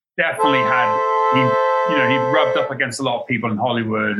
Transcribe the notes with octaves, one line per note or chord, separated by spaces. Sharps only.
A4 C5 E5